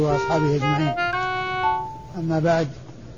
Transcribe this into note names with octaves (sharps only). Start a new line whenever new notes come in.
G4 A#4
G4
G#4 C5
D#4
F5
F4
F#4 G6
F#5
A5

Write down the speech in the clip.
وأصحابه أجمعين. أما بعد